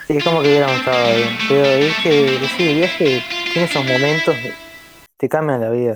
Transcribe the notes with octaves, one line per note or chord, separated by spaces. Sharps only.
F4
D4
C4
A#3
G3
A3
A3
A3
G3
A3
A#3
C4
E4
F4
E4
F4
F4
F4
E4
D4
E4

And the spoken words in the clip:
Sí, es como que hubiéramos estado ahí. Pero es que sí, el viaje tiene esos momentos, de- te cambian la vida.